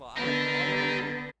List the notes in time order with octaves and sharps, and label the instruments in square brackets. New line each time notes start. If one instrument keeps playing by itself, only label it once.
[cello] D3 B3 [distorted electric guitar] D#4 A#4